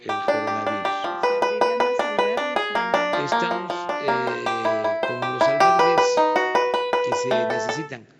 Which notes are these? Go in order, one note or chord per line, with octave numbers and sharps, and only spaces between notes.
G4
D4
G4
D4
G4
F3
B4
B4
B4
B4
D4
B4
D4
G#4
A#3
D4
F3
A#3
F3
F3
D4
A#3
C5
G4
E4
E4
C5
G4
E4
G4
B4
B4
D#4
F#4
B4
B4
B4
B4
A3
A4
A4